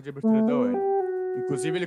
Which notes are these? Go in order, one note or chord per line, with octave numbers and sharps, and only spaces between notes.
A3
B3
G4
F#4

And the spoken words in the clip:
de abertura da OL. Inclusive, ele